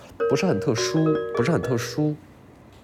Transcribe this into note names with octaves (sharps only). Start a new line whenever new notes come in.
A#4 C#5
C#5
F#4 D5
D5
A#4
D5
G#4 D#5
B4 D#5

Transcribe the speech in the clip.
不是很特殊，不是很特殊。